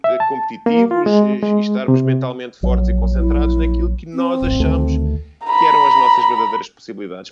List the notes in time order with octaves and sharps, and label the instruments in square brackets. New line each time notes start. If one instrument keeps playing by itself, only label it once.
[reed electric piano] E5
A5
A#3
F4
G#3
G#3
C3
[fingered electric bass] A#1 F#3
[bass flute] E4
C4
[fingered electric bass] D1 A1
D2 D#3 A3
[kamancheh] A#5 B5